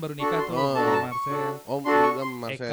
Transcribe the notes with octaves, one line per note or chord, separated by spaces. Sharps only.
D4 F#4 A4 C#6
C6
B5
D4 F#4 A4 A5
A#5
A5
C#6
D4 F#4 A4
D4 F#4 A4 C6
C#6
C6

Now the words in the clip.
baru nikah tuh, Oh. sama Marcel. Om sama Marcel.